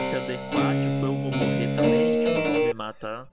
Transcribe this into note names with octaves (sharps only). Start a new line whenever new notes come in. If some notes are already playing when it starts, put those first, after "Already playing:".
Already playing: C2 C3
D3
C#2 C#3
C3
C#2 C#3
D3
D#2 D#3
E3
D#3
D3
D#3